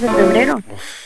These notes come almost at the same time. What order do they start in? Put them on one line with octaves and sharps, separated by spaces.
A3 F4 C#4